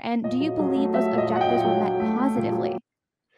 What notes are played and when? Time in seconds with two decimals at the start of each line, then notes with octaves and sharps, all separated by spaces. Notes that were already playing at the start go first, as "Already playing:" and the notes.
0.23 A#2 D#5
0.41 F#3
0.59 F#3
0.76 A3
0.94 F#3 E5
1.11 A#2
1.18 D#5
1.29 F#3
1.35 F#5
1.41 G5
1.47 A#2
1.65 F#3
1.82 F#3
2.00 A3
2.17 A3
2.35 A#2
2.52 F#3